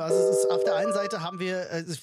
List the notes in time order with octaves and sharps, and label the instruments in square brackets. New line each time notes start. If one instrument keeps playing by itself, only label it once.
[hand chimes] G4 A4 B4 D#5
A#4 D5 G#6
D6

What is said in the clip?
Also es ist auf der einen Seite haben wir, äh,